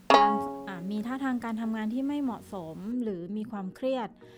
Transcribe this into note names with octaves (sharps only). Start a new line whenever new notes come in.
C#3 C#4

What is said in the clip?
การอะมีท่าทางการทำงานที่ไม่เหมาะสมหรือมีความเครียด